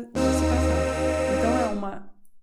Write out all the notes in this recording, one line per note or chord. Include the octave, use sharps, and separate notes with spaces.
D#2 C4 D#4 E6